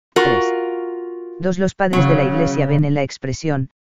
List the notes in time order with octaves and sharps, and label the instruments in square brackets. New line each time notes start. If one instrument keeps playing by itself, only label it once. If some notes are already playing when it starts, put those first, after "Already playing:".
[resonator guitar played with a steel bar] F4 F#4 A#4
[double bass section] C#3 [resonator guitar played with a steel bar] F#3